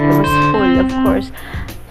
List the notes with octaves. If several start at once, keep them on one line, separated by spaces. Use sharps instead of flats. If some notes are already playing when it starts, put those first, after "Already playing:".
Already playing: D3 E4
C5
C4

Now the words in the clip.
It was full of course.